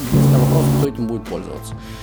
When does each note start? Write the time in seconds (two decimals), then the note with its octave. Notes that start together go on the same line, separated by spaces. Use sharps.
0.12 D2 C#3 A3